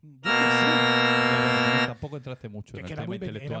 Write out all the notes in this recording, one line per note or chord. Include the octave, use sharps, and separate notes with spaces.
B2 A#3 E6 F6 A#6